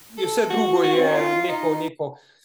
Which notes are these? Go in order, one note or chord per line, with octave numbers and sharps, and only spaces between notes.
A4
F#4
F#4
C4
C#4
D#4
F4
D#4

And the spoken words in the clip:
je vse drugo je neko, neko,